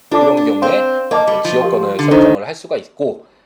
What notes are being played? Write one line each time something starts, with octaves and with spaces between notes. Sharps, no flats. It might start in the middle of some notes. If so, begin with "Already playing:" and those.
D4 F4 A4 D5 A5 D6
D4
C4 C5 F5 C6
A#3 A#4 D#5 A5 D6
G3
F3
G4 A#4 F5 C6
D3
D#3 D4 A4 C5 D#5